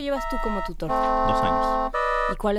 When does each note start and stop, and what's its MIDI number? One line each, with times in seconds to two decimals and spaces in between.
0.16 0.67 76
0.16 0.67 82
0.88 1.87 57
0.88 1.87 60
1.94 2.31 71
1.94 2.31 74
1.94 2.31 75
1.94 2.31 88